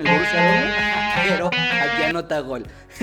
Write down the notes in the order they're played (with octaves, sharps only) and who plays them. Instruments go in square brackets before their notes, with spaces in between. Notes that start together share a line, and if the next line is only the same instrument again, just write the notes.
[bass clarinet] F3 [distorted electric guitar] G#3
[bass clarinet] F3
[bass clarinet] F3 [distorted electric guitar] G3
[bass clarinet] F#3
F3
[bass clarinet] E3 [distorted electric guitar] B3
[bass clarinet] F3 [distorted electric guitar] A#3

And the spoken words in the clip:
el Borussia Dortmund pero aquí anota gol.